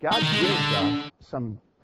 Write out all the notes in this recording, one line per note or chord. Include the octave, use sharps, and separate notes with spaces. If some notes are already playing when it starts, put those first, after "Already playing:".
D#4
D#3
G#3
D3
D3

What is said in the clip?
God gives us some,